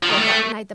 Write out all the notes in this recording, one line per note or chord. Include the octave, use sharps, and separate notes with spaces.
F3
D#3
A3